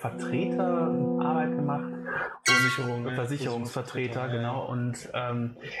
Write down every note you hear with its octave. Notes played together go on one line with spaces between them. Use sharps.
F3 B3
C#6 F6 G6 B6 C#7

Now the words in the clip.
Vertreterarbeit gemacht. Und- Versicherung, ja. Versicherungsvertreter, Versicherungsvertreter, genau. Und ähm,